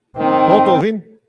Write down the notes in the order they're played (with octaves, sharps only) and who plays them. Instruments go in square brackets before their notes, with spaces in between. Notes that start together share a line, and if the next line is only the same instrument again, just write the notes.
[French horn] D#3 [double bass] C4